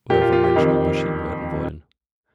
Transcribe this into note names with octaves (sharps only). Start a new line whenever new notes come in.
A#2 A#3 G4
F4
F4
G4
F2 D#3 C4